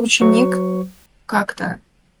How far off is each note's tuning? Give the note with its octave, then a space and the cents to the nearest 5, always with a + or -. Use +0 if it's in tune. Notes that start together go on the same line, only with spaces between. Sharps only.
F#3 +0 C5 -40 C#6 +10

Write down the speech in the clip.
ученик как-то.